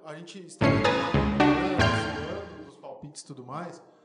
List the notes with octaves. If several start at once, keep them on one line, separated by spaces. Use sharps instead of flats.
G1 A2 C#4 C7
B4 G#5 A#5 D#6 A6
C#2
D4 F#4
E2 A2 G5 C6 F6 G6